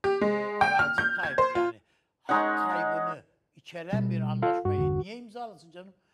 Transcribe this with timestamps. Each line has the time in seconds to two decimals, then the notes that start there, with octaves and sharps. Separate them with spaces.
0.04 G4
0.21 G#3
0.61 G5
0.79 F6
0.98 G6
1.23 G#6
1.38 C5
1.55 F4
2.29 G#3 D#4 C#5 F#5
3.93 B2 G3
4.42 F4 A4 F5
4.65 G2 F#4
4.78 G1 E2 D3